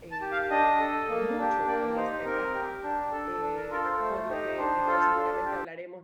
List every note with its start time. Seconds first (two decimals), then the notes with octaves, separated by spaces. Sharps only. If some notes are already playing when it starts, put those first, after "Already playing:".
0.12 A5
0.22 G4
0.32 F5
0.50 D4 D#5
0.80 A4
1.08 A#3
1.38 D4 G4
1.66 A#3 D5
1.96 D#4 G4 C5
2.25 C4 A#4
2.54 G4
2.83 D4
3.12 A4
3.41 D4
3.56 A#4
3.70 F4 A4 A#4
3.85 C5
4.00 A3 C5
4.29 D#4 G4
4.58 D4 C5
4.87 F4 A4
5.15 D4
5.45 G4